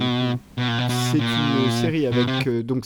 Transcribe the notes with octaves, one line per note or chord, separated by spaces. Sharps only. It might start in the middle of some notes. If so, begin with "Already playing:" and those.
Already playing: B2
B2
A#2
B2
B2
A#2
B2
C3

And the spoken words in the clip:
c'est une série avec. donc,